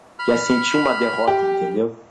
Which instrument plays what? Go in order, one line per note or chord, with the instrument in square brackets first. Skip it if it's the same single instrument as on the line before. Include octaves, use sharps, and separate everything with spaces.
[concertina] B5 F6
[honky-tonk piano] G4